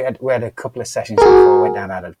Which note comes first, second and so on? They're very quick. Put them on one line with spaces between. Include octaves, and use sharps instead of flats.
A#4 G#4 F#4